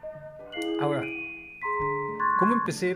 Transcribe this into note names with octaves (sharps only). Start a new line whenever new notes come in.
D#5
E4 G#4 F5 C7 F#7
D7 D#7
G#4 A#5 C6 B6
C6 C#6 F#6 G#6 A6